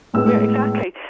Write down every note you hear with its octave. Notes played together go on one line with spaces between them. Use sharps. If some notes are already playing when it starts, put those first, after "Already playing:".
A2 G#3 B3 E6